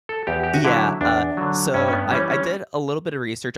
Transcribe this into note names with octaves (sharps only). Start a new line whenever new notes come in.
A4
E2 G4
G4
F#4
D3 F#3 E4
E2 D4
D3 F#3
G2 C#4
C#4
B3
E3 G3 C#4
C#4